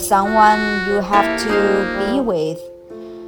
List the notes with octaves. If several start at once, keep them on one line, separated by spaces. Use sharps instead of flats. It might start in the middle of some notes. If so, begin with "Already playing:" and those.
F#4
A#3 E4 G4 A4 C#5
G#3 D#4 C5 F5
G3